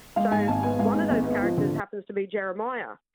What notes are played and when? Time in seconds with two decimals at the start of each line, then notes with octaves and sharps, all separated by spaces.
0.16 G#3 F5
0.31 G#2 G#5
0.48 G#1 A5
0.63 B3 G#5
0.79 G#3 F5
0.94 G#2
1.10 G#1
1.26 B3
1.42 F3
1.57 D3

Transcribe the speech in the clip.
So one of those characters happens to be Jeremiah